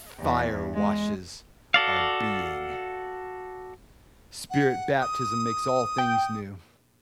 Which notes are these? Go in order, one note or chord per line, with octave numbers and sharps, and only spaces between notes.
E2
G#3
F#4 A4 D5 F5
F#5
D#6
G5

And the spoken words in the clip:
fire washes our being. Spirit baptism makes all things new.